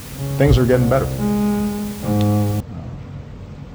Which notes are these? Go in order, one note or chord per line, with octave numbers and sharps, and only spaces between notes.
C#3
C2
G#3
G#2